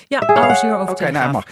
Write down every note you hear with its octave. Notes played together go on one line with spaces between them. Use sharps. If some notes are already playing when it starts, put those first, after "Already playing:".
E5
G#4
C#5
F5
F#5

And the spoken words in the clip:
Ja, oude zeur over Oké, nou mag.